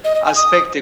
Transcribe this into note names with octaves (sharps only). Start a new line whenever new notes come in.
D#5
D#5
G#5
D#6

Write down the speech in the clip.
Aspekte.